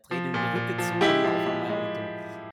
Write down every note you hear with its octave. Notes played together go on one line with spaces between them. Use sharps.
F3
A#2
A#2
F3
G#3 E4 G4
F3
G#3
G#3